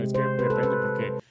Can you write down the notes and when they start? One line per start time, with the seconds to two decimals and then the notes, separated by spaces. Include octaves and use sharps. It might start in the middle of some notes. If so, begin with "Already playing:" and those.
Already playing: C3 G#3
0.14 C5
0.39 B4
0.50 A4
0.63 B4